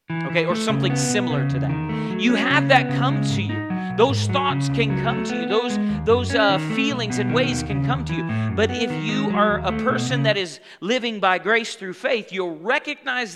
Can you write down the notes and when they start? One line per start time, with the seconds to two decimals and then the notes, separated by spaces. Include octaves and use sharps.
0.10 E3
0.30 E3
0.50 A3
0.69 C#3
0.90 B3
1.09 B2
1.30 C#3
1.50 E2
1.69 D#3
1.89 A3
2.10 F#3
2.29 C#4
2.50 C#3
2.70 B3
2.89 C#3
3.10 G#3
3.30 G#2
3.49 D#4
3.70 F#3
3.89 B1
4.09 G#2
4.29 F#3
4.50 C#3
4.69 C#2
4.90 F#3
5.10 A3
5.30 B3
5.50 B3
5.70 G#3
5.89 D#2
6.09 F#2
6.30 C#4
6.50 D#3
6.70 A3
6.90 B1
7.10 B2
7.29 D#3
7.50 D#2
7.70 C#3
7.89 D#2
8.09 E3
8.29 A2
8.49 F#2
8.69 B3
8.90 D#3
9.09 G#3
9.30 F#3
9.49 D#2
9.69 A3
9.89 B2
10.10 C#3